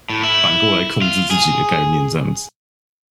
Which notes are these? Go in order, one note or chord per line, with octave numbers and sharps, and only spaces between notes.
A2
E4
F4
G#4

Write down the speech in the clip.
反过来控制自己的概念这样子。